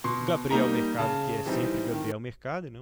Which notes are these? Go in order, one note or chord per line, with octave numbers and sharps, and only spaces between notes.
B2 C6
G3 A#3 D#4 A#5
C#3 A5
E3 G3 C4 D#4
D#3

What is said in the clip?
Gabriel Mercado, que é sempre Gabriel Mercado, né?